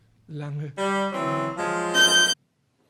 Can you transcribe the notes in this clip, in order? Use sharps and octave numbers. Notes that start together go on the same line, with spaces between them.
G3
E3 F#3 C4
F3 F#3 G#3
G6